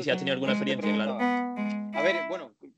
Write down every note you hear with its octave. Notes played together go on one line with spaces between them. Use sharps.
F#3
G#3
G#3
B3
G#3
E4